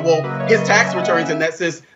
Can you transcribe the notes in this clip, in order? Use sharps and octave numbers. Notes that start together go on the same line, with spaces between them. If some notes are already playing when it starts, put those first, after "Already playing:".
Already playing: C#3 E5
D#5
F#3 A#3 B4
C#5
C#3 D#5
E5
F#3 A#3 G#5
F#5
C#3 E5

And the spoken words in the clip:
Well, his tax returns in that sense.